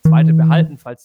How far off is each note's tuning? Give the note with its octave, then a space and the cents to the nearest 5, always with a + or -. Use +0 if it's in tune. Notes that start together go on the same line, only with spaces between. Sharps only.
E3 -40